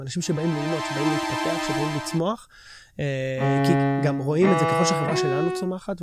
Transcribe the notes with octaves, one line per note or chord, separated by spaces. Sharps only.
D#4 E4 G5 A5 C6
C#3
E3
F#4